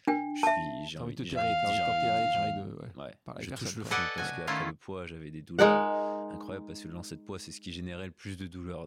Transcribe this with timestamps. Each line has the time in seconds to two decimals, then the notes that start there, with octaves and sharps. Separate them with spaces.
0.07 D4 G5
0.43 E5 A5
1.38 F5
3.91 A4 B4 D5 D#5 F#5 G#5
4.18 F#4 G#5
4.47 D#3 A3 C#4 E4 F4
5.59 G#3 D#4 A#4 F#5